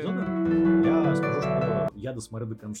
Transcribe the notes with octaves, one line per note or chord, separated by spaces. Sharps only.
F#3 F#4
F#3 E4
F#4
E2
A4
F#3 B4
F#3 D5
D3 B4
F#3 D5
B1 E5
B1 E5